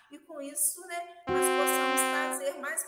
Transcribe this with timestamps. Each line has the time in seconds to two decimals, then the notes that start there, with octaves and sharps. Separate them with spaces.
1.29 C4 F#4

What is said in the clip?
e com isso né, nós possamos trazer mais